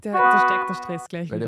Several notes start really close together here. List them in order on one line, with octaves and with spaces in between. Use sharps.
F#4 B4 B3